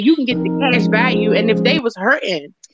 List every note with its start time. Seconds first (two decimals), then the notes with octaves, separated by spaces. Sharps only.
0.31 F3 C4 D#4 A#4
0.72 F3 G#3 C#4
1.12 G3 C#4 F4 G#4
1.52 F3 G#3 C#4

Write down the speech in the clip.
you can get the cash value, and if they was hurting